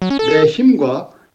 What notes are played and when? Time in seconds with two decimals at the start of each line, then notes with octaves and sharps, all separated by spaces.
0.02 F#3
0.10 C#4
0.19 A4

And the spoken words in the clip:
내 힘과